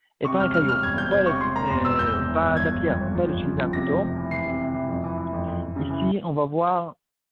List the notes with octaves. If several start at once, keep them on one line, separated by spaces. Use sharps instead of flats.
C3 C#6
E1 F6
G3 F6
G3 F6
E2 G#6
E1 G6
E1 G#6
C3 C#6
E1 C6
A#3 A#5
E2 C6
E1 E6
E2 G6
E2
E3
E2
G1 G#6
G1
F2
G1
F3
G1
C#3
F3
C3 A#6
F1
F1
E3
E3 C7
C3
C3
E3
F2
E3
E3
F2
F2
F2
C#3
E3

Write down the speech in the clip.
et pas un caillou. Pourquoi elle euh, et pas de la pierre? Pourquoi elle utilisait un couteau? Ici, on va voir